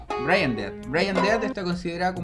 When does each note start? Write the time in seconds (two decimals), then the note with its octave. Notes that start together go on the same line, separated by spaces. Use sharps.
0.10 F#4 G#4
0.62 G#3
1.15 G#3 C4 C#5 B5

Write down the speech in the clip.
Brian Dead. Brian Dead está considerada como...